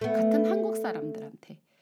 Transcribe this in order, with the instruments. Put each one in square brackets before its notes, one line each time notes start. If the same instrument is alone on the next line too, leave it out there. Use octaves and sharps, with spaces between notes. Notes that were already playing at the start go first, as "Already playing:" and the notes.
[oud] A3 B3